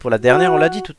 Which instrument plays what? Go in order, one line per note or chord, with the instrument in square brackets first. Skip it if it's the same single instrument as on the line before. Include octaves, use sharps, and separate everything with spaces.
[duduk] F#4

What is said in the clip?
pour la dernière, on l'a dit tout